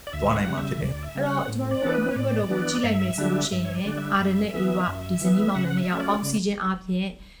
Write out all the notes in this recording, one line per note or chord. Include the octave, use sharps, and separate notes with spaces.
D5
D2 E5
F#5
C#3 G3
E5
D2 D5
E5
C#3 G3
F#5
A2
D5
E3 B3 D4 A4
B4
C#5
A2 D5
E3 B3 D4
G2 E5
D3 G3 D4
G2 E5
C#5
D5
D3 G3 D4
E5
F#2
E3 B3
F#2
E3 B3
C#3 F#5
E5
F#3 A3 C#4
D5
C#3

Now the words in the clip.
သွားနိုင်မှာဖြစ်တယ်။အဲ့တော့ကျမတို့နှုတ်ကပတ်တော်ကိုကြည့်လိုက်မယ်ဆိုလို့ရှိရင်အာရနဲ့အေဝဒီဇနီးမောင်နှံနှစ်ယောက်ပေါင်းစည်းခြင်းအပြင်